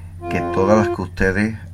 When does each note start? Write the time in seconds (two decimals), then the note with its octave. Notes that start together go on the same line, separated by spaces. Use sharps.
0.21 F2 F4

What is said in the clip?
que todas las que ustedes